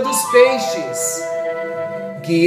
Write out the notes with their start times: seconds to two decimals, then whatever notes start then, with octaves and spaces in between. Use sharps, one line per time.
0.04 B4 A5 C6
0.24 B5 D6
0.32 B4
0.46 E5 G5
0.59 B4
0.67 E5
0.87 B4
1.15 E4
1.43 B4